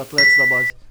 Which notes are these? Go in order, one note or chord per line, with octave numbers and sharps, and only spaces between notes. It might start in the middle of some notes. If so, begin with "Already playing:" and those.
B6